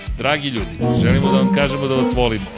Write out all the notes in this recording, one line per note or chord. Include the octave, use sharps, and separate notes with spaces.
B2 A#3 D#4 F#4
G2 A#2 E3 F#3
F#3 G3 A#4
C5
B3 C4 A#4